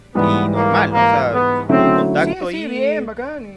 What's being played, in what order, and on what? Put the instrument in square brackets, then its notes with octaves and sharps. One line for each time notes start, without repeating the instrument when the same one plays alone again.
[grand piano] G#2 E3 G3 [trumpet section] B3
[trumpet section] A#3
A#3
B3
[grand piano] D3 F#3 A3 C#4 E4 [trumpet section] C4